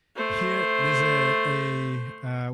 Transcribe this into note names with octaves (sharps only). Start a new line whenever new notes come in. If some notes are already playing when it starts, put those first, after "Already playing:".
A3 C5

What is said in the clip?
here there's a a uh,